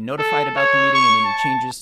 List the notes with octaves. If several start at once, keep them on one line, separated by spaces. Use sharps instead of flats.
A4
C#5
C#6
A5